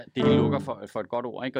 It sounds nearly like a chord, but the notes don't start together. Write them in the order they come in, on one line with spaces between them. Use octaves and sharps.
A3 D3 G2